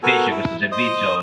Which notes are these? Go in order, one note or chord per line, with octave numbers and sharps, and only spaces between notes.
B3 F#4 A4 A#4 G#5
E4
C5 D#5 D#6